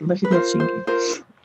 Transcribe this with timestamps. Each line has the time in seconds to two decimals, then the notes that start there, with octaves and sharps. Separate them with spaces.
0.25 B4
0.31 F4 A#4 C5
0.60 C5
0.87 F4 A#4 C5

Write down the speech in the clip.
Omdat je het heel zink in.